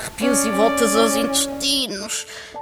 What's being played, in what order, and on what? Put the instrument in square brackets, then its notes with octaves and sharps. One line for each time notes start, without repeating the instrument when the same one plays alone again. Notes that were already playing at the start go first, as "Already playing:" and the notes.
[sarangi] C#4 [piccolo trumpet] D5
[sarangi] C#4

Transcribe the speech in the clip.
arrepios e voltas aos intestinos.